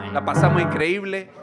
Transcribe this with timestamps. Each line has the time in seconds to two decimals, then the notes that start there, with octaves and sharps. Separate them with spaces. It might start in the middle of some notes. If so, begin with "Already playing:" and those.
Already playing: G2 G#3
0.34 G2 E3 G#3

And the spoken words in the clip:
La pasamos increíble.